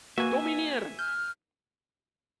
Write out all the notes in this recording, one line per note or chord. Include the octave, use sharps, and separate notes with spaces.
A#3 F#4 B4 E5 G#5
F6 G6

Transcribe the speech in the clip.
dominering.